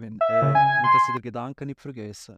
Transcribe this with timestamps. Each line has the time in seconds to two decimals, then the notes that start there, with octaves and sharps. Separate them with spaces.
0.21 E5
0.42 C#3
0.55 G#5
0.84 C6